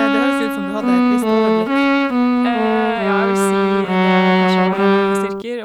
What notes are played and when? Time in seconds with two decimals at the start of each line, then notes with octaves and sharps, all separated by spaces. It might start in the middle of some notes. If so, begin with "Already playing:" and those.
Already playing: C#4
0.81 B3
1.25 A3
1.69 C#4
2.13 B3
2.57 A3
3.01 G3
3.88 F#3
4.75 G3